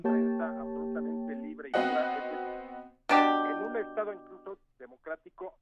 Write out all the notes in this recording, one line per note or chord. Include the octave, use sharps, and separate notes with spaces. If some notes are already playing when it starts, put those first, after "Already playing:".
A#3 G4 C#5 G5 A5
B3 C4 F#4 D#5 F#5
B2 D4 G4